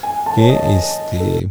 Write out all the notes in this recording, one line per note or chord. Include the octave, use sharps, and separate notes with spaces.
G#5
A5
C#5
D#5
A4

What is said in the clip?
que, este...